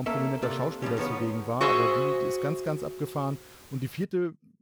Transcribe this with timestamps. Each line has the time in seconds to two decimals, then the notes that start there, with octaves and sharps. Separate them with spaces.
0.06 A#3 C#4 A4 E5
0.42 C3 A#3 D4 A4
0.82 A2 F3 G3 C#4
0.97 D#3 F3 G#3 B3 C#5
1.61 F#4 G#4 C5 E5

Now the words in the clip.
ein prominenter Schauspieler zugegen war, aber die, die ist ganz, ganz abgefahren. Und die vierte